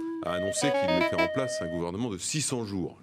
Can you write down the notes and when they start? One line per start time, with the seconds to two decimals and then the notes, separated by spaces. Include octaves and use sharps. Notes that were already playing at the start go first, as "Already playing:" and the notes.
Already playing: E4
0.25 D#5
0.56 D#5
0.62 B3 C#5
0.74 C#4
0.88 D#4
1.00 E4 D#5
1.18 E4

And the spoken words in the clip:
annoncé qu'il mettait en place un gouvernement de 600 jours.